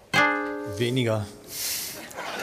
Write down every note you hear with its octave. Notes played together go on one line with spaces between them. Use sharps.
D4 G#4 C5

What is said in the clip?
Weniger.